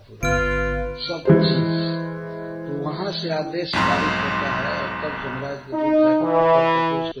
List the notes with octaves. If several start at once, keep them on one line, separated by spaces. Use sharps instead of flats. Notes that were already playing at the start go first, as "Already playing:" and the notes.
G#1 D3 B3 F4 B4 F6 D7
E3 G#3 C5
B1 F2 G#2 C6
D#4
E3